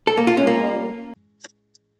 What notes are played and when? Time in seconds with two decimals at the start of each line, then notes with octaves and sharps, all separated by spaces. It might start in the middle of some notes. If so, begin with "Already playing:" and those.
0.07 A4
0.17 A#3
0.27 F4
0.37 C#4
0.47 A#3